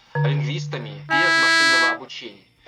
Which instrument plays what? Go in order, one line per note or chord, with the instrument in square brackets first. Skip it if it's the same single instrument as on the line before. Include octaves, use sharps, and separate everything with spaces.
[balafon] D3
[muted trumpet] E4 [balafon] G#5